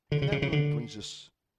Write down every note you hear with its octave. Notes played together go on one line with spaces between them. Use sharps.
D3
C#3
C#3
C#3
D3